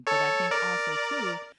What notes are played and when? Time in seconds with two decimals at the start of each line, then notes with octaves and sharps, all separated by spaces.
0.07 A4 C#5
0.51 A#4 D5